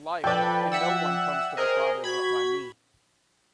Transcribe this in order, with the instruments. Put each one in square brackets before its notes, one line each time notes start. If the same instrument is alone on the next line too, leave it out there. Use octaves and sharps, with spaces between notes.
[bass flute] F3 [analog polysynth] A4 B4 [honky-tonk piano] D5 G5
[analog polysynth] E5 F#5 E6
[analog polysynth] G#4 A#4 D#5 [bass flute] C5
[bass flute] F#4 [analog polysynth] B5 G#6